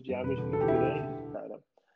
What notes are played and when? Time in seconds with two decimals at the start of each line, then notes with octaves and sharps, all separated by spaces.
0.09 G2
0.24 E1 B4
0.38 D3
0.53 D2 A4
0.61 G4
0.68 D3 E4
0.75 G4
0.83 D3
0.98 D3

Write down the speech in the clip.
de águas muito grande, cara.